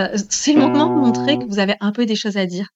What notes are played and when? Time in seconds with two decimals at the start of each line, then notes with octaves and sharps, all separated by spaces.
0.57 B2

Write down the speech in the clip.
c'est le moment de montrer que vous avez un peu des choses à dire.